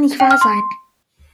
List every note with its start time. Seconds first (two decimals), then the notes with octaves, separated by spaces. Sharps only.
0.20 G5
0.31 F6
0.41 C6